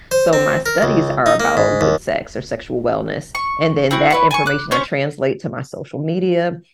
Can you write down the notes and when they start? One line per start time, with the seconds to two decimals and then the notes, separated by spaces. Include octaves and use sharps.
0.11 C5
0.33 C4
0.66 A#4
0.83 C#2
1.26 D#4
1.40 A#3
1.57 G#2
1.81 D#2
3.35 C#6
3.91 C4 E4 F#4 G#4
4.10 E4 B4 C#6
4.31 G#5 A5 C#6
4.46 D6 F#6
4.71 C#4 C5 C#5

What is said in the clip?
So my studies are about good sex or sexual wellness. And then that information i translate to my social media.